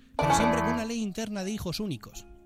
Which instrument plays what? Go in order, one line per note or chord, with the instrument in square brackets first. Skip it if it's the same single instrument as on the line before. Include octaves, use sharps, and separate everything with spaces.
[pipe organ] E2 E3 A3 E4 [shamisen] D4
[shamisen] C#4
D4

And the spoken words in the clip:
pero siempre con una ley interna de hijos únicos,